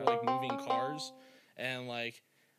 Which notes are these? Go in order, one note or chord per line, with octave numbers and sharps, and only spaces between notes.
A#3
C4
C#4
C4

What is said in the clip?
were like moving cars, and like